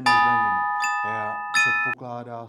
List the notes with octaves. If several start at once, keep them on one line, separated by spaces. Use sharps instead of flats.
G#5 B5 D#6 A6
D#6 A6 E7
E6 A6 D#7